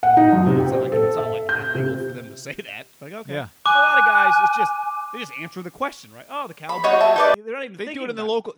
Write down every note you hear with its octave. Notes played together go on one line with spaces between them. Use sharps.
F#5
D#4
F#2
C3
G4
C5
A4
E5
G6
C3
G#5 D6 F#6
B5
D#4 F#4 C#5
E5 A5
D#4 B4 D5